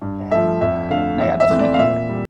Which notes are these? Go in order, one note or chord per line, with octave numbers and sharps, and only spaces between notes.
G2
F3 A3 E5
F2 E5
D3 A3 F5
E2 E5
E5
E3 A3 C4
D5
F5
A#2 E5
G3